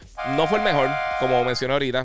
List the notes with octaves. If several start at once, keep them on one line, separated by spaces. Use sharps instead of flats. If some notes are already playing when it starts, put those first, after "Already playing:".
D#5 F5 F#5 G#5 C6 D6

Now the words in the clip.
No fue el mejor, como mencioné ahorita.